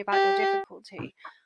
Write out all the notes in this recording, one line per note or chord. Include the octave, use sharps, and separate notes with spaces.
G4